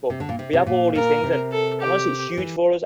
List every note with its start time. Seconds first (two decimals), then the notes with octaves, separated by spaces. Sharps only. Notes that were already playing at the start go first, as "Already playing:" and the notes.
0.10 C3
0.20 D3
0.29 A#2
0.39 C3
0.53 C3
0.67 A#2
0.95 A#2 A#4
1.24 C3
1.52 A4
1.81 G4
2.37 E3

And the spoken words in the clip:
But we have all these things, and, and honestly, it's huge for us.